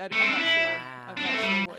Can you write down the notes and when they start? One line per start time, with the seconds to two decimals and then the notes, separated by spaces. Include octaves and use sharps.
0.12 A3
0.21 C4
0.30 D4
0.38 E4
1.17 D4
1.26 C4
1.34 A3
1.43 G3